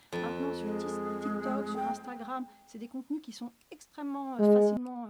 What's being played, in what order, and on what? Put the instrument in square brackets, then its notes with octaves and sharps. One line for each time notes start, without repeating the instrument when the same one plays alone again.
[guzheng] F2
[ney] G#3
G5
[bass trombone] G#3